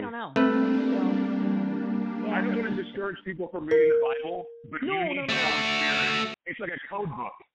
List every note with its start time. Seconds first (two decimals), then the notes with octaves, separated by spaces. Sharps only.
0.36 G3 A3 A#3 C4 D4 B4
3.71 A#4
5.29 A3 F#4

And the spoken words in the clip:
don't know. So um, yeah, I don't want to discourage people from reading the Bible, but No, you need no, no, the. Holy Spirit. It's like a code book.